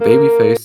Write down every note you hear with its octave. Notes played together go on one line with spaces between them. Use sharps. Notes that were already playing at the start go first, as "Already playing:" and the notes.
Already playing: A#3